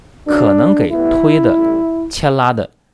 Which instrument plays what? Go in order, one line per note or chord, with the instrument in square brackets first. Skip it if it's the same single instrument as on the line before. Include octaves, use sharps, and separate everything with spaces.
[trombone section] F#2 C#3 F#3 D4
A2 G3 B3 E4
A1 A2 G3